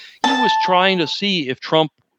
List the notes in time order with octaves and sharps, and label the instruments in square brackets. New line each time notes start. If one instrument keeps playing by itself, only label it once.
[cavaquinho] A5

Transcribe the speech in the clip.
he was trying to see if Trump